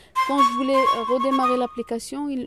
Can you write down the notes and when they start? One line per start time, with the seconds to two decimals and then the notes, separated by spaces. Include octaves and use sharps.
0.16 C6
0.38 C#6
0.74 C6
0.86 C#6
1.08 C6
1.19 C#6
1.31 C#6
1.43 D#6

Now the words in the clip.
quand je voulais redémarrer l'application,